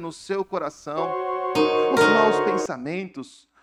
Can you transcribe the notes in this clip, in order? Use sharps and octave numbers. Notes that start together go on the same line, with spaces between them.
F#4 C5 C#5
D#4 A#4
D3 D#4 A#4